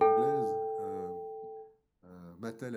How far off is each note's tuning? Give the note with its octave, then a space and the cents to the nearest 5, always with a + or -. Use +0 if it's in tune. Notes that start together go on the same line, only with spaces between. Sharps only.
A4 +0 G5 +0